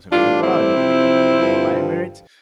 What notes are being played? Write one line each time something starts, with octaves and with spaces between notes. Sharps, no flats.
A2 E3 G3 D4 F4
C4 E4
C3 F3
G2 D3 F3